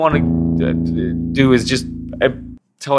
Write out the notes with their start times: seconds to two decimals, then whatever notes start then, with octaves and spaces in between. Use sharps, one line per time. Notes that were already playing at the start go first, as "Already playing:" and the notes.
0.12 A1 E2